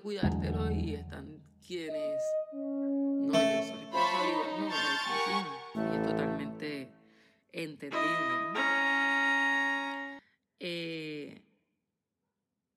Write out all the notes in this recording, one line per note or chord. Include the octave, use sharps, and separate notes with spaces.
E2 D3 F#3 G#3
D#5
C#4
A3
F4 C5 C#5 A5 B5 C#6
D#4
A5 C6 C#6 F6 G6 A6
G4 A#4 F#5 G#5 C#6
A1 A3
E4 D#5
C#4 A#5